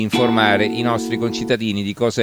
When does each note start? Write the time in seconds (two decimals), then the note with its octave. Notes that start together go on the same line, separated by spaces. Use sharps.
0.13 A#3 E4 F#4 A4 F#5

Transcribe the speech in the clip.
informare i nostri concittadini di cosa